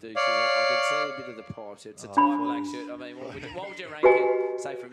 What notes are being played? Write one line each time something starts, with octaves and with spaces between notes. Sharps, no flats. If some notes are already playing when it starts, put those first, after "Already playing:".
C#5 D5 F5
D4 B5
F#4 G4 B4 D#5 G#5